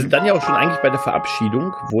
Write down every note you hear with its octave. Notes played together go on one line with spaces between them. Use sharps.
F5 A5 B5
G#4 C#5